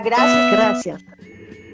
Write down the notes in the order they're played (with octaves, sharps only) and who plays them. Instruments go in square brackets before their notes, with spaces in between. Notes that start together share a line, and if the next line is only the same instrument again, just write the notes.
[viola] B3 E5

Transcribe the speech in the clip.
Gracias. Gracias.